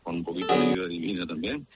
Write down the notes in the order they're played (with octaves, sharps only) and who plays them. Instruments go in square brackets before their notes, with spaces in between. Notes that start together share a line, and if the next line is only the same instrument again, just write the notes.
[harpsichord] A4
D3 F#3 B3 F#4 G#4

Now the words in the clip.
Con un poquito de ayuda divina también.